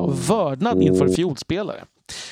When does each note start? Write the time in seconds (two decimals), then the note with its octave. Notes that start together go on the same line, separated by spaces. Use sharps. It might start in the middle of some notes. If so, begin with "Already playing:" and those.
Already playing: F2
0.71 F#2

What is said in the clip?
av vördnad inför fiolspelare.